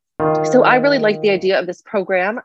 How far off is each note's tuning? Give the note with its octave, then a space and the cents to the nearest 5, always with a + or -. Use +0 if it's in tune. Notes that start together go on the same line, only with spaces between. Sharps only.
D#3 +0 F4 +0